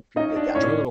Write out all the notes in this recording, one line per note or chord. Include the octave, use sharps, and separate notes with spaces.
C#4 D#4 D#5
D4 D5
A2 C#4 C#5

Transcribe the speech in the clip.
più immediato. Giocatelo